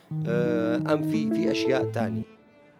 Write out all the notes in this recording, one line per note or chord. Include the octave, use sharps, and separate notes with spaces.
D#3
F#3
D#4
D#4
D#3
D#4
A3
E4
A4
A4
A2
A3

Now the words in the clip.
آه، أم في في أشياء تانية؟